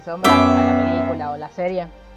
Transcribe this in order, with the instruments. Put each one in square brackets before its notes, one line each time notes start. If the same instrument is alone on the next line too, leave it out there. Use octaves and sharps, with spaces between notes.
[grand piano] F#2 C#4 B5 [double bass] B3 [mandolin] E5 G5 D6